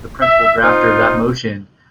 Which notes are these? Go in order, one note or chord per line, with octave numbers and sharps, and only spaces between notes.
E5
C4 D#4 F4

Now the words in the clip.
the principal drafter of that motion